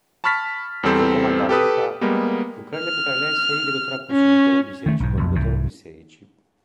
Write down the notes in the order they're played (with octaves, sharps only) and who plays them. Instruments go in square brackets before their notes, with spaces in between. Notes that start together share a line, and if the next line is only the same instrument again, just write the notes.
[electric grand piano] A5 B5 C#6 F6 A6 B6
E2 G3 B3 C4 A4 C5
G4 A4 B4 D#6
G3 G#3 A#3 B3
[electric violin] F6
C#4
[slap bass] D#3 A3
B1 G#2
B1 F2
C2 G#2 E3